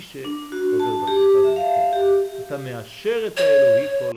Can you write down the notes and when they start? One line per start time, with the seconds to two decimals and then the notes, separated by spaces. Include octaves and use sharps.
0.25 D4
0.52 F#4
0.80 A5
1.08 G4
1.44 E5
1.56 F5
1.93 G4
3.37 C#5